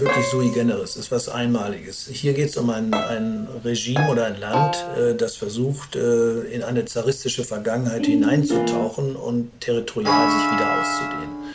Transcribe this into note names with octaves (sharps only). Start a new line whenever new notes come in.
C5 C#5
E5
G#5
F3
C#4 D4
E3 A#3 F4
D3 G#3 C#4 E5 F5 G#5 B5 C#6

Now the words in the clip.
wirklich sui generis ist, was Einmaliges. Hier geht es um ein, ein Regime oder ein Land, äh, das versucht, äh, in eine zaristische Vergangenheit hineinzutauchen und territorial sich wieder auszudehnen.